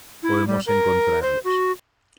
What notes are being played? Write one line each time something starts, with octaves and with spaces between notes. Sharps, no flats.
E4
G3
A#4
C5
F#4